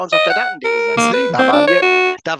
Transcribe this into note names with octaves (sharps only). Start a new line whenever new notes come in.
D#5
F#5
A#4
A#3
B4
C4
D4
C#5
F#4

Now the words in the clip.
uns auf der Daten.de Seite Deswegen. Da waren wir, da